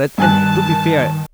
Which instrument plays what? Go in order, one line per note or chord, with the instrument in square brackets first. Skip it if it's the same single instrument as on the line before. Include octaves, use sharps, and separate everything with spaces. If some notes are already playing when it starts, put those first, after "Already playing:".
[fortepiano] G2 G#5 F#6 [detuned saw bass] D#3 [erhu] A5